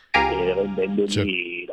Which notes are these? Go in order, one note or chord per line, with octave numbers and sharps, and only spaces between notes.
C#2 G4 F5 G#5 A#5 D7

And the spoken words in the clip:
eh, rendendogli certo.